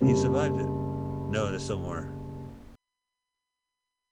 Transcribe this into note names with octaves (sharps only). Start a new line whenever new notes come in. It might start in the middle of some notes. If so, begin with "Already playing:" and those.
F#1 G3 C4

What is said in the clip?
He survived it. No, there's still more.